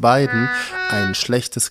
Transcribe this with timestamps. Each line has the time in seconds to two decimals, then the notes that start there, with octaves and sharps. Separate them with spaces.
0.24 B3
0.71 F#4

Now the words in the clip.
Biden ein schlechtes